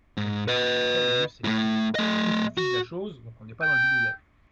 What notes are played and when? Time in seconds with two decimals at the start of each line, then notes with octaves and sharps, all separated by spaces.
0.17 G#2
0.48 B4 D#5
1.44 A2 A3
1.95 A3 D#5
2.57 F#4
3.62 G5